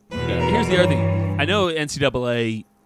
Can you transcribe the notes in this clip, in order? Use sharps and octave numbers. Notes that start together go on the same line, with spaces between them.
E2 B2 B4
A#4
G2 E3 C#5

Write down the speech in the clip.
ahead, here's the other thing. I know NCAA